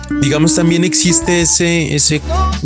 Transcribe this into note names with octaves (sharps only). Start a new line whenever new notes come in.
D4
D#4
E4
A5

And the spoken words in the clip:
digamos también existe ese, ese,